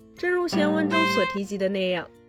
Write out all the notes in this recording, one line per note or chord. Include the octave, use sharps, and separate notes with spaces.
A2 G3
C5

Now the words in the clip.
正如前文中所提及的那样，